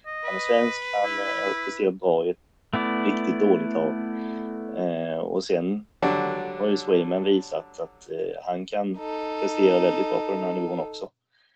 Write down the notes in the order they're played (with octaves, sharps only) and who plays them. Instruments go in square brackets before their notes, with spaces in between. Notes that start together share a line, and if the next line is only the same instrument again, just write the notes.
[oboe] D#5
[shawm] B4
[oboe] E4
[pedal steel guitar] A3 B3 E4 D5
[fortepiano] D3 F#3 G3 D4
[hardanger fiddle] D#4 A4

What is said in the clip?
han är svensk, han eh, har presterat bra i ett riktigt dåligt lag. Eh, och sen eh, har ju Swayman visat att eh, han kan prestera väldigt bra på den här nivån också.